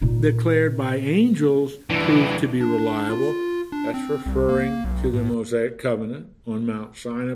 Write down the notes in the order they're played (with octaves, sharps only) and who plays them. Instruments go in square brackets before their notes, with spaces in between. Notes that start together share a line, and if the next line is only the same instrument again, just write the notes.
[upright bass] A#2 D#4
[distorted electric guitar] D3 E3
[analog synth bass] D4
F4
D4
C4
C2
A#3
B1
A2